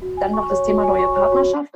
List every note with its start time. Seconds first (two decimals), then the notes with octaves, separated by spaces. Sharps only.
0.02 F#4
0.17 G#5
0.33 C#6
0.50 C#5
0.67 F#4
0.83 G#5
0.99 C#6
1.16 C#5
1.32 F#4